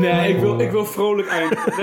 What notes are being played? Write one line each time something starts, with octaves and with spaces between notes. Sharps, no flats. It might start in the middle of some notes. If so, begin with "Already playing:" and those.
Already playing: B4
F3
A#2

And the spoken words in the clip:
Nee, ik wil, ik wil vrolijk eindigen.